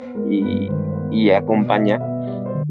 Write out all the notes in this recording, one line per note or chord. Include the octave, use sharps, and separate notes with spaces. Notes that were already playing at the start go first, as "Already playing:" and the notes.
Already playing: B3 C5
G#3 A#4
G2 B4
D#3 C5
C5
B3
B4
B3
C#5
B2 D5
D#5
B2 E5
B3 E5
G3 D5
C5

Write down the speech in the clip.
y, y acompaña,